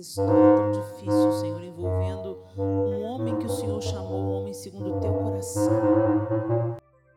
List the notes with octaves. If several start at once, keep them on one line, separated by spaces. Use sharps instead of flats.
G2
G#2
G#2
F#2
G2
A2
G#2
G2
G2
F#2
G2
G#2
G2
F#2
G2
G#2
A2
G#2
A2
G#2
A2
A#2